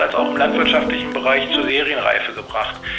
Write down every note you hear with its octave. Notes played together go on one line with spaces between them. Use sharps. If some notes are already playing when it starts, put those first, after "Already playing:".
B3
D4
A3
B3
B3
E4
D4